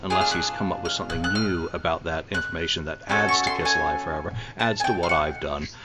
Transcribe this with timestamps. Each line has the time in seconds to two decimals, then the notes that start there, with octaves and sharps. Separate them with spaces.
0.10 D4 F4 G#4 F#6
0.21 F6
0.31 F#6
0.85 F6
1.10 F#6
1.24 F#6
1.35 F6
2.34 F#6
3.09 C#4 F#4 A4
3.28 C#6
3.47 C6
3.65 G#5
4.60 A5
4.80 G#5
4.84 G5
5.03 F5
5.09 F#5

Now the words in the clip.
unless he's come up with something new about that information that adds to Kiss Alive Forever adds to what I've done.